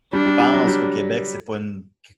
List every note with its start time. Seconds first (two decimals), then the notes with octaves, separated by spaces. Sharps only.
0.13 G3 D4
0.26 G3
0.40 G3
0.53 F#3
0.67 G3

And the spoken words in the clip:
pense qu'au Québec, c'est pas une-